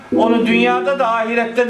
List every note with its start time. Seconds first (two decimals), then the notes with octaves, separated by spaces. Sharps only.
0.12 B3 E4
0.50 F#3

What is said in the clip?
onu dünyada da ahirette